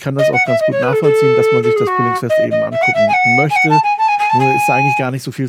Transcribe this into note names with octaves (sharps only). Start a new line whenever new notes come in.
D#5
F#5
E5
D#5
C#5
B4
A4
A4
A4
G#4
F#4
D#5
D#5
E5
F#5
E5
G#5
F#5
G#5
F#5
A5
G#5
A5
G#5
G#5
A5
G#5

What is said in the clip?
kann das auch ganz gut nachvollziehen, dass man sich das Frühlingsfest eben angucken möchte. Nur ist da eigentlich gar nicht so viel